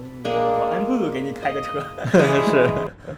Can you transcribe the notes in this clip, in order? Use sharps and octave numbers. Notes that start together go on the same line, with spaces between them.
G#3 A#3 D4
D#5
E3 G#3 D4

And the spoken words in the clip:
我我安兔兔给你开个车。是，